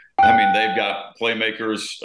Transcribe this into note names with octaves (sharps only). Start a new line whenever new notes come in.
G5 F#6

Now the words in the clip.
I mean, they've got playmakers.